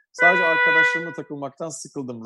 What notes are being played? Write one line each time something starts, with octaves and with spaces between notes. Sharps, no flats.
B4